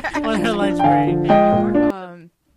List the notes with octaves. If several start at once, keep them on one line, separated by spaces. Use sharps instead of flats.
D4
F3
D4
G5
D3 F5 G#5
F3
G#3 D#5 G5
A#2
D4